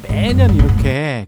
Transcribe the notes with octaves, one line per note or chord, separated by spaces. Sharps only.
G#2
F#2
G#2
A2
G#2
A2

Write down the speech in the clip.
매년 이렇게